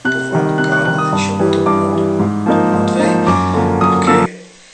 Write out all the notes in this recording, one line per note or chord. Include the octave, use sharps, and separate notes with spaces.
C3 F#6
D#3 G3
C3 F#6
F#6
D#3 G3 F#6
D#6
G2
E3 G3
G2 D6
E3 G3
G#2
F3 A#3 D#4
G#2
F3 A#3 D#4
F#2 D6
D3 F3 A#3
F#2 D#6
D3 F3 A#3 E6